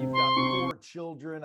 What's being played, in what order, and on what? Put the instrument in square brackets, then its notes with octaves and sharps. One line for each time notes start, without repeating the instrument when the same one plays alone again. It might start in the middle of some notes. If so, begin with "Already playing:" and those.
Already playing: [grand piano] C3
[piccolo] C6
[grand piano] C3 [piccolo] C#6